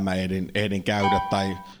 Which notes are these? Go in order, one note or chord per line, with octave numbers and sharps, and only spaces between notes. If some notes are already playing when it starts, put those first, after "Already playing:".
G5 B5 C#6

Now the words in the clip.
mä ehdin, ehdin käydä, tai